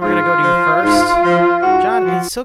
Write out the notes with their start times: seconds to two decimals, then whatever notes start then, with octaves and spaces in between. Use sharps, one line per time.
0.02 G#2 F4
0.42 F3
0.82 G#2
1.23 F3
1.63 G#2 F#4
1.90 F#4
2.04 F3